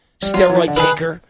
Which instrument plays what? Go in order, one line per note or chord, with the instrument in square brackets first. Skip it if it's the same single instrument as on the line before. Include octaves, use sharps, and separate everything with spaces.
[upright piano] G3
[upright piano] F#3 [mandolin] F4
[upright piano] E3
F3
D3
[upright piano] D#3 [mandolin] G#4 B4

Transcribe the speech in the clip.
steroid taker.